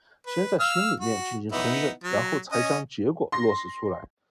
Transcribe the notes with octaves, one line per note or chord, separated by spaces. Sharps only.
B4
F5 E6 F6
F#4
B3 D#4 E4
F#3
C#4 D#5
C6 A#6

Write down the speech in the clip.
先在心里面进行烹饪，然后才将结果落实出来。